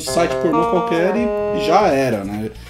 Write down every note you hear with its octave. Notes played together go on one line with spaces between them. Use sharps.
C3
C3
A#3
A#3
G#3
F#3
G#3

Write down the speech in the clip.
site pornô qualquer e já era, né?